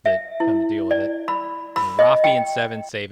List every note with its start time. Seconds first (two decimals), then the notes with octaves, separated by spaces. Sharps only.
0.06 E5
0.40 E4
0.91 D5
1.28 B5
1.76 B5
1.99 D#5
2.24 G5